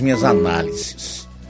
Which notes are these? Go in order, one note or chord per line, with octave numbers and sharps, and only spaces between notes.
E4
G3
G#4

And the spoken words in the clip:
minhas análises.